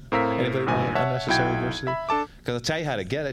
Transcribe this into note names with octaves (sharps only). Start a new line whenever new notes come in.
A2 C4 A#4 F5 E6 B6
G#1 G2 A#2 G#5
C#5 E5 F#5 A5
B1 E4 F#4 G5 G#6
E5 B5
D4 A4 A5 D6